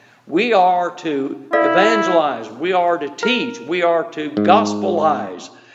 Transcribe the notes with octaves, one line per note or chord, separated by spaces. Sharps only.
E4 A4 D5 F5
A#4
G#2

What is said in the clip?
We are to evangelize, we are to teach, we are to gospelize